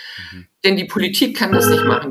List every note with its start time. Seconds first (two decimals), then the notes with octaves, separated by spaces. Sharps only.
1.52 G#2 B3 G#4 A#4 E6 G6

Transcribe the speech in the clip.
Mhm. Denn die Politik kann das nicht machen.